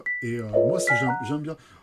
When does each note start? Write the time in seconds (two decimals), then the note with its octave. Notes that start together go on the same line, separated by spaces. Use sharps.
0.06 B6
0.53 F4 A4 B4 C#5 D#5 E5
0.87 D5 G#5 F6 B6
1.07 F#5 A#5 F#6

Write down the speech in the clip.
et euh, moi j'aime bien